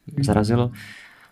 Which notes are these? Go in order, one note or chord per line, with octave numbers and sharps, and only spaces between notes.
C#3
F2
G#2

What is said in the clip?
zarazilo.